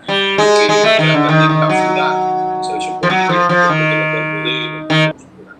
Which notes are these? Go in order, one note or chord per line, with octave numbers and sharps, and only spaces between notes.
G3
G#3
G#3
A3
D#3
D3
D#3
D#3
F#3
F3
F#3
F3
F3
D#3
D#3